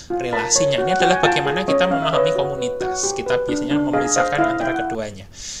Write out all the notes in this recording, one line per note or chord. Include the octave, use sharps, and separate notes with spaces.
F4
A#4 A5 B5
C#5
F#4
F#5
F#4 G5
G#5
F4 G5 A5
G#4
C#4 C#5 D#5
C#4 F5
E5
B4 C#5 D#5
F#4
B4
F#4
G4
B4
D4
D4
G#4 D#5 F5
C5 D#5 F5
E4 D#5 F5
E4 G5
F#5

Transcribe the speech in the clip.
relasinya. Ini adalah bagaimana kita memahami komunitas. Kita biasanya memisahkan antara keduanya.